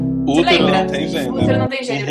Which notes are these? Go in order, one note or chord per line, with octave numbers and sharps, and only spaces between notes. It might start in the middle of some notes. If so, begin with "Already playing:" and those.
Already playing: C2 C3 E3
C#3 F#3 A3 C#4
A2 F#3 B3 D#4